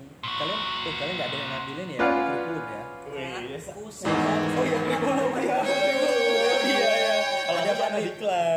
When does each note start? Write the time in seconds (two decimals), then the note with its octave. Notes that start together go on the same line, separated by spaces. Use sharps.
0.23 A#2 F#4
1.99 C#4 F4 B4 D5 F5 F#5
4.05 E2 G#2 D#3 E3
5.64 C#5 G5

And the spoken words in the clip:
kalian oh kalian nggak ada yang ngambil ini ya kurikulum ya Wih, Pusok. Oh iya kurikulum iya kurikulum iya ya. Kalau Ada apa nih? diklat.